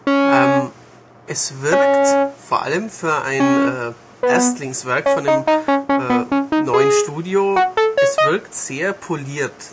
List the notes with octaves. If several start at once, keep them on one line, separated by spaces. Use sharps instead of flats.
C#4
C#4
C#4
B3
C#4
D#4
D#4
C#4
C#4
B3
C#4
D#4
G#4
F#4
A4
C#5
D#5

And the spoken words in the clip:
Ähm, es wirkt vor allem für ein äh, Erstlingswerk von einem äh, neuen Studio, es wirkt sehr poliert,